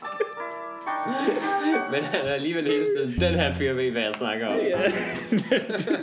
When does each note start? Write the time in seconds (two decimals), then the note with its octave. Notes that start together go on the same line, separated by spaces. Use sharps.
0.02 D5 A5 D6 E6
0.37 E4 A#4
0.86 D4 D#4 G5 C#6
1.41 D#4 G4 G5
1.72 C#5 F#5
3.18 F2
4.48 B3 C4 D#4 E4 G4
4.74 B1 G3 G#3
4.93 F3 G#3 B3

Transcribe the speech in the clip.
Men han er alligevel hele tiden, den her fyr ved, hvad jeg snakker om. Ja.